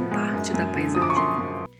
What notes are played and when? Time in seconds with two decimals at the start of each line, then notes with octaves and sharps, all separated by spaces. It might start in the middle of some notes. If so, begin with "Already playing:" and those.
Already playing: A2 F3 B3
0.11 G#3
0.33 F#2
0.54 F#2
0.75 D3
0.95 F3 D#6
1.02 D6
1.10 C#6
1.17 F#2 C6
1.39 F#2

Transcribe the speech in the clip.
parte da paisagem.